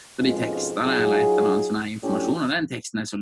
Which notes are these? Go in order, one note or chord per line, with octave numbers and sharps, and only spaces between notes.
F2 G#2 B2 G#3 C#4 F4
F#3 D#4 F4 G#4
A2 F#3 C#4 D4 E4 G4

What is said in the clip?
Så de tekster det eller et eller annet sånn informasjon, og den teksten er så